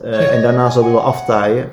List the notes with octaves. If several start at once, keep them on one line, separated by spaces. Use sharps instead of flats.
C#5
D#5
G#5
F#5